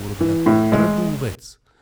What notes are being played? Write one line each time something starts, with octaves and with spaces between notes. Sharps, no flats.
E3
A2
G#3